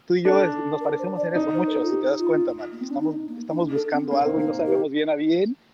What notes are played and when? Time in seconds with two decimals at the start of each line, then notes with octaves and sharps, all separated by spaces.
0.25 D4 A4
0.81 A#4
0.99 C5
1.17 D5
1.36 D#4
1.54 C5
1.67 A#4
1.72 A4
1.83 F4
1.90 G4
2.18 F4
2.72 A#3
2.81 C4
2.91 D4
3.01 D#4
3.29 A#3
3.49 D#4
3.57 D4
3.75 A4
3.93 C4
4.11 A#3 D4
4.25 C4
4.38 A#3 D#4
4.66 G4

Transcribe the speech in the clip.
Tú y yo nos parecemos en eso mucho, si te das cuenta, Mati. Estamos, estamos buscando algo y no sabemos bien a bien